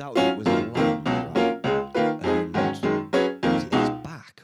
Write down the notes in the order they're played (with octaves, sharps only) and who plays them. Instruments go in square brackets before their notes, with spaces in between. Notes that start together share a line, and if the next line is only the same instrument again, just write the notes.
[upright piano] F#3 C#4 F4
F#2 D#3 A#3 F4
F2 D#3 A#3
C#2 B2 F#3
F#3 A#3 C#4 F4 A#4
C#2 C#3 G#3
D#3 A#3 F4 B4
F2 F3 G#3 D#4 G#4
G#2 D#3 F#3 C#4
F#2 D#3 G#3
F#3 C#4 G#4 B4
F2 D#3 A#3
C#2 B2 G#3 D#4